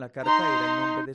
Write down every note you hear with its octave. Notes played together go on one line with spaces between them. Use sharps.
D#4 A#5 C6